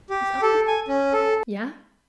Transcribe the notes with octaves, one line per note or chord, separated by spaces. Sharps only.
G4
A4
G#5
C#4
A4